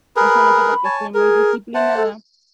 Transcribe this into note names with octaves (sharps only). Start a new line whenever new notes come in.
G#4 A#4 B4 B5
C#5 G#5 A5
G#4 A#4
C5 E5 F#5 A5
A4